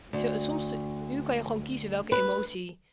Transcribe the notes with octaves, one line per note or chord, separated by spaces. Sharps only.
D2
B4